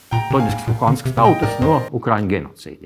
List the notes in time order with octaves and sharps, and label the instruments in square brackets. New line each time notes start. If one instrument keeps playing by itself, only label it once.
[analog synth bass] A#2 [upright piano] G5 A#5
[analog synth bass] C3
[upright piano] F5 G#5
[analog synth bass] G#2
A#2
D3
C3
C3
[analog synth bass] A#2 [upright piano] D#5 G5
[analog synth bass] G#2 [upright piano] A#4 D5
[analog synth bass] G2 [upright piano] C5 D#5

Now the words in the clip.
Toņiskas, Luhanskas tautas no Ukrāņu genocīda.